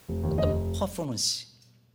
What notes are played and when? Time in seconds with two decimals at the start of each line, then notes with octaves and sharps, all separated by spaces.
0.09 F1
0.23 D#2
0.38 F1 D#5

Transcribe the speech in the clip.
어떤 퍼포먼스,